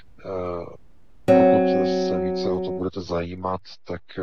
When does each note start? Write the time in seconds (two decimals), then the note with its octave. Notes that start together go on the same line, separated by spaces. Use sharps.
1.28 F#3 C4